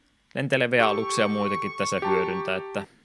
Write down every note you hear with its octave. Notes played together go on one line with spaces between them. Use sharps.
G4 A4 C#6
G4 A5 A#5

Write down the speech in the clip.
lenteleviä aluksia muitakin tässä hyödyntää, että